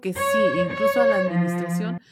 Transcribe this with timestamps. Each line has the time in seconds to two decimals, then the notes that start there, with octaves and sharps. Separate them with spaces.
0.17 C#5
0.70 C#5
1.31 F3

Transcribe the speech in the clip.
que sí, incluso a la administración